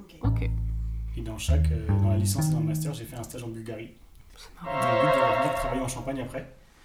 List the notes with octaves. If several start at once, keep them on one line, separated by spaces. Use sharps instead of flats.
A1
D#2
G2
D#3
C5 C#5 E5 F5 A#5